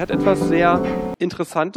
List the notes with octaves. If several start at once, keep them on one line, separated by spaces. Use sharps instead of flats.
D3 G3 B3
D3 G3 B3
F#3 A3 C4